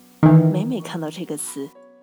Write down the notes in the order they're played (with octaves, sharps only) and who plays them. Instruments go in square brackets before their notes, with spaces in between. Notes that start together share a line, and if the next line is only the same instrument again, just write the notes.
[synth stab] D#3 E3